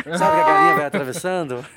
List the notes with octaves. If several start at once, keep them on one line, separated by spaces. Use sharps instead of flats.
D#4
G4